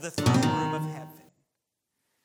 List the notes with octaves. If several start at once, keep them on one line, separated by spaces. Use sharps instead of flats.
D3
B2
C4
D#3